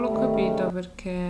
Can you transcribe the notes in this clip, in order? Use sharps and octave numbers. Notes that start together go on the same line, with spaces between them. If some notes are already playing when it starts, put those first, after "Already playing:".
Already playing: C3 A3
D#3 G3
C#3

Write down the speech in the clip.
l'ho capito perché